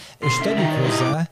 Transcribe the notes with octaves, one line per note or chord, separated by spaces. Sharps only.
B2 D3 C6
C#3 C#4 A#4 E5
D#3 D#4
A#2 C#5 D5
B2 F#3 G#3 E4 G4 D#5
D6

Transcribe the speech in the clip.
és tegyük hozzá...